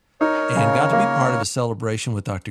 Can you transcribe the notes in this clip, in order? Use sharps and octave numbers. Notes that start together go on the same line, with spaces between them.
D#4 A#4 C#5
C#3
A#3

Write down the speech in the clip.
and got to be part of a celebration with Dr.